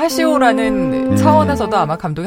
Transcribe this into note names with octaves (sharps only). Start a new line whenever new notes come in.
C4
A3